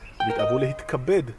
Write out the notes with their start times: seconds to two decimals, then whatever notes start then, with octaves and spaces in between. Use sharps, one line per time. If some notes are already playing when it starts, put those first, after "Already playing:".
0.20 G5
0.30 A#4
0.39 D#5